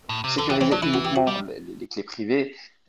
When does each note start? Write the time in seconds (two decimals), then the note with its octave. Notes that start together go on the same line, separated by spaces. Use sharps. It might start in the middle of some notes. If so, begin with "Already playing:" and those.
0.09 A2
0.24 C3
0.38 D3 A4
0.49 E3 G4
0.61 E3 C4
0.72 F#3 D4
0.82 E3 E4
0.94 F#4
1.05 G4
1.16 F#4
1.27 G3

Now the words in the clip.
sécuriser uniquement les, les clés privées,